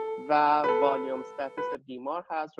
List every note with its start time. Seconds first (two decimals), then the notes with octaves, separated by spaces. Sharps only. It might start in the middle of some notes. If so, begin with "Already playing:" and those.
Already playing: A4
0.64 B4
0.68 A4
1.58 B4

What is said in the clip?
و volume status بیمار هست.